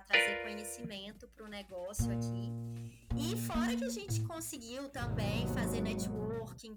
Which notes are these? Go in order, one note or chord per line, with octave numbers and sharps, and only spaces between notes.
F4 A#4 B4 D5
A#2
A#2
A#3
A2
G#1 D#2 B2 F#3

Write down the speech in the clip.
trazer conhecimento para o negócio aqui. E fora que a gente conseguiu também fazer networking